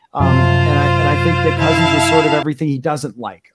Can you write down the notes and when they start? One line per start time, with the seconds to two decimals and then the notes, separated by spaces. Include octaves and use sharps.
0.20 F#2 C3 F3 F4 C5 F5
1.57 E4 F5 A5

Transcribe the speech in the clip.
um, and I and I think that Cousins was sort of everything he doesn't like